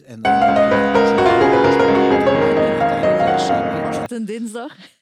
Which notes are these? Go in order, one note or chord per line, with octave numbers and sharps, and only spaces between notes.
C#2 F#5
F5
C#2
D#5
C#2 B4
C#2 A#4
C#2 F#4
F4
F#4
C#3 G#4
B4
C#3 A#4
A#4
C#2
F#4
F2 G#4
C#5
D#3
A#4
F2 D#5
D#3 F5
F#3 D#5
F5
D#3 F#5
F2 F5
D#3